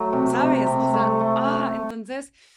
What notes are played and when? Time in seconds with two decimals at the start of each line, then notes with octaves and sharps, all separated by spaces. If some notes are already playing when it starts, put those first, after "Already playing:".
Already playing: F#3 A3
0.13 C3
0.39 C3
0.67 C3
0.94 A3
1.21 A3